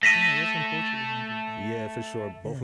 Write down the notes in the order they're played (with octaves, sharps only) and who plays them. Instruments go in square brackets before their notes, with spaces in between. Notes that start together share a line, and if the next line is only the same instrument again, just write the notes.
[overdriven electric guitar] A3 A4 [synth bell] A#6 B6 D#7